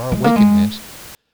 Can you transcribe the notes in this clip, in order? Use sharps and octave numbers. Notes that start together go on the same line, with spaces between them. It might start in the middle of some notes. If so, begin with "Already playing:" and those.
G#3
A#3
G#3